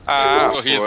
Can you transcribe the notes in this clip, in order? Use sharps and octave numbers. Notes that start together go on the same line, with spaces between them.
G4
E4 A4